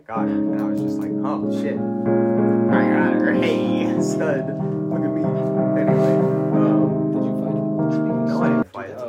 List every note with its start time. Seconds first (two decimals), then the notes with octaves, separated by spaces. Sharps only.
0.15 C#3 G#3 D#4
0.46 C#3 G#3 D#4
0.78 C#3 G#3 D#4
1.10 C#3 G#3 D#4
1.42 A#2 G#3 C#4
1.73 A#2 G#3 C#4
2.06 A#2 G#3 C#4
2.37 A#2 G#3 C#4
2.69 A#2 G3 C4 D#4
3.01 A#2 G3 C4 D#4
3.32 A#2 G3 C4 D#4
3.64 A#2 G3 C4 D#4
3.96 C3 D#3 G3
4.28 C3 D#3 G3
4.59 C3 D#3 G3
4.91 C3 D#3 G3
5.24 C3 D#3 G3
5.55 C3 D#3 G3
5.87 C3 D#3 G3
6.19 C3 D#3 G3
6.51 C3 D#3 G#3 C4 D#4
6.82 C3 D#3 G#3 C4 D#4
7.14 C3 D#3 G#3 C4 D#4
7.46 C3 D#3 G#3 C4 D#4
7.77 C3 D#3 A#3
8.09 C3 D#3 A#3
8.41 C3 D#3 A#3